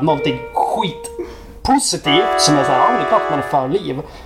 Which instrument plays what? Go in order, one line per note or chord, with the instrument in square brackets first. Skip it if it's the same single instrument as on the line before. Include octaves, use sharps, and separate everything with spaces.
[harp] A#4
[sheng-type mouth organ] E4 F#4 G#4 D5